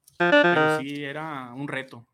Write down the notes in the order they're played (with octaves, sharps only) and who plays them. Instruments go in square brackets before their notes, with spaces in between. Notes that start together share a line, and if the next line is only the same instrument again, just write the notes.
[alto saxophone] F3
D4
F3
D#3